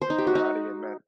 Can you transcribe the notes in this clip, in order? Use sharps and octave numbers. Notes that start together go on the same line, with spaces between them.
C5
D#4
G4
F#4
D#4